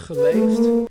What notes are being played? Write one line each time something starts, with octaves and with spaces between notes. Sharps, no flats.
B4
A3
A#3